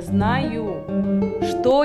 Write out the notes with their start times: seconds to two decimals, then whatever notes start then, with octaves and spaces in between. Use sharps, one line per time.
0.07 G2
0.27 D#3
0.43 D#4
0.67 C#5
0.88 G3
1.04 G3
1.22 A4
1.42 F4